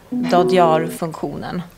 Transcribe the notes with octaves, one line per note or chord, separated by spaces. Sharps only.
B3
F#4
A4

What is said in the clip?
Dadjar-funktionen?